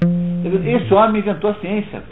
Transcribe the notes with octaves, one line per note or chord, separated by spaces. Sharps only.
F3
D3
F3
A2